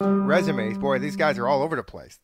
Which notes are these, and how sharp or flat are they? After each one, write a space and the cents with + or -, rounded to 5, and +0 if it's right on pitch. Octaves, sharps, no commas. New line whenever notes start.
G3 +0 D#6 -35